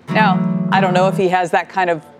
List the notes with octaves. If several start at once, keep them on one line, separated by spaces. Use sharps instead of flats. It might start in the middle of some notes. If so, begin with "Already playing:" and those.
D3 E3 F#3 A3 D#4
D#3 E3 G3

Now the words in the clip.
Now, I don't know if he has that kind of